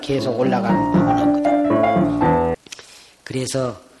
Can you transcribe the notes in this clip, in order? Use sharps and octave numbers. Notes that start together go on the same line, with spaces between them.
A2
G3
A#1 A#5
A#1
G5
D4
D4 F5
E5
A2
F5
A#1
E2 A5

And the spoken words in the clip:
계속 올라가는 법은 없거든. 그래서